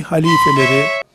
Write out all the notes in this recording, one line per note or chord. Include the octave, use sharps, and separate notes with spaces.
B5 C6
C#5 E5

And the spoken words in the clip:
halifeleri